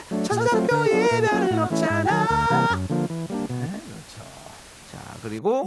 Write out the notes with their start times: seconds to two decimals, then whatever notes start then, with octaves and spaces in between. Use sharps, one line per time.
0.11 F#3 A3 D4
0.31 A#2
0.51 F#3 A3 C4 F4
0.71 D3
0.91 F#3 B3 D4 F4
1.11 A#2
1.31 F#3 A#3 C#4 F4
1.50 A2
1.70 E3 A3 C#4 E4
1.90 G#2
2.10 D#3 F#3
2.30 D2
2.50 C3 E3 G3 A#3
2.70 F#2
2.90 D3 F3 A#3
3.10 E3
3.30 G3 A#3 D4
3.50 B2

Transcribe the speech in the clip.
천사표 이별은 없잖아! 네 그렇죠 자, 그리고,